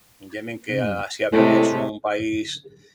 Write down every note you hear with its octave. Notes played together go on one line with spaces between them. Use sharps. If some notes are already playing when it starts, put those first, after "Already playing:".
A2 C3 G#3 A3